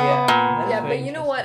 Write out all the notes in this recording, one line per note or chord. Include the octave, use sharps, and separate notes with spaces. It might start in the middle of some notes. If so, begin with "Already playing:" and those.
Already playing: B3
A#2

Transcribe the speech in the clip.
a Yeah. that is yeah, but you know what?